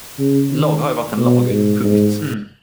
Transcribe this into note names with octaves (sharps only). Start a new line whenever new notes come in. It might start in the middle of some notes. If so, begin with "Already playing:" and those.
C#3
D#3
B2
G#2
G#2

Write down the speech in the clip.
Lager har ju varit en lager, punkt.